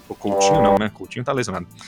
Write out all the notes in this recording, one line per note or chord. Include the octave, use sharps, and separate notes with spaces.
G2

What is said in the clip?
Coutinho não, né, Coutinho tá lesionado.